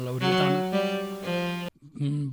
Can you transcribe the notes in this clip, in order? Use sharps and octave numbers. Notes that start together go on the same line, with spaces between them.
F#3
G3
F3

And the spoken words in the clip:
lauretana, mm,